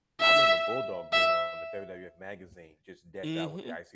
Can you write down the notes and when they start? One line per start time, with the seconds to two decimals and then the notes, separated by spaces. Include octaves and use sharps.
0.20 E5
1.13 E5